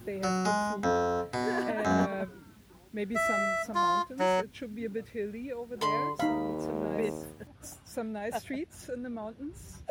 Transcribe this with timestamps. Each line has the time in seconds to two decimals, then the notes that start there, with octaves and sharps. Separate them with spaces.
0.23 F#3
0.45 G#3
0.83 F2
1.34 B2
1.85 F#2
3.15 E5
3.75 F4
4.19 F#3
5.81 D3 B5 C6
6.19 D#2 D#4 F5 B5